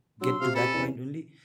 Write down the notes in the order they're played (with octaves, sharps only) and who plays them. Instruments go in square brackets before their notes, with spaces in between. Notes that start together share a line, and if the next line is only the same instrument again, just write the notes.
[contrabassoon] F#3 [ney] D4 [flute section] C6 E6
[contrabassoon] C3 [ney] F#4 [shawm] F5
[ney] F#4 [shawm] A4 [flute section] G#5 B5
[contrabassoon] E2 [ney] C#4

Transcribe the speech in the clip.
get to that point only.